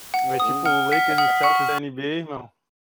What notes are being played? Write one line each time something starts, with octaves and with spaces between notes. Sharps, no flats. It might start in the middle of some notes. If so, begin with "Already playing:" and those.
F#5
D#6
F#5 F6
F#5 B6
F#5 D#6
F#5 C#6